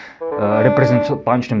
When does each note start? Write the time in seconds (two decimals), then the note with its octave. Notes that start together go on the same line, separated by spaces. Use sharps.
0.21 E3
0.31 D3
0.41 F3
0.51 D4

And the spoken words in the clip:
reprezentančnem